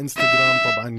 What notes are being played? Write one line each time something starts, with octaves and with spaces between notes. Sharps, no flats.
E5